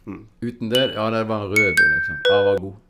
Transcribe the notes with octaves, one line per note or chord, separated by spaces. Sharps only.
F#7
C#7
G6
B4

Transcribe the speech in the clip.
Mm. Uten det Ja, det var en rødvin, liksom. Ja, var god.